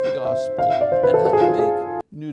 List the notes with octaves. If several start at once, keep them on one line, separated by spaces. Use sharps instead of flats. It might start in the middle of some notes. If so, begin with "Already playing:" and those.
Already playing: C5
E5
F5
E5
D5
C5
B4
A4
A4
G#4
F4
G#4
G#4